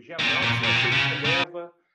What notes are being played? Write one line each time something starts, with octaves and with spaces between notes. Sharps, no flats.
A#2
C3
A#2
A#2
C3
C#3
C#3